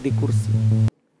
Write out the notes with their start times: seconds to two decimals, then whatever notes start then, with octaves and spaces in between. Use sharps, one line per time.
0.10 A2
0.32 G#2
0.54 A2
0.71 A2